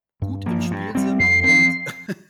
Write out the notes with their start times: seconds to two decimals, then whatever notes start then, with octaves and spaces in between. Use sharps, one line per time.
0.22 G2
0.46 F3 A#3
0.71 G2
0.95 G3 C4
1.19 F2 C7
1.44 F3 C4 C7